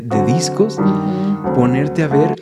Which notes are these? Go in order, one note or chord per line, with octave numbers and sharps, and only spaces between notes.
D3 F#3 C4 F#4
G2 D#3 G3 D4 G4
D2 D3 F#3 C4
D3 A3